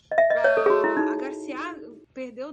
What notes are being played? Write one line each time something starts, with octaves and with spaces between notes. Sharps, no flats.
D#5
E5
D#5
C#5
A4
G#4
F#4
E4
D#4